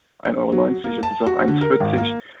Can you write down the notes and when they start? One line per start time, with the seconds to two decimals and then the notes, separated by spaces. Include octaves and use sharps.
0.52 F#3
0.84 A#3
1.03 A5
1.26 F#4
1.48 D3
1.61 A#4
1.80 G#1
1.98 A#3